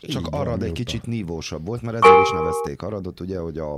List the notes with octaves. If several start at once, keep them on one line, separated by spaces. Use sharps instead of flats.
G4 A#4 G#5 C6 C#6